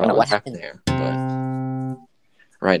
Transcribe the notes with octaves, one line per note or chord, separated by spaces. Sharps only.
C3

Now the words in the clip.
don't know what happened there, but right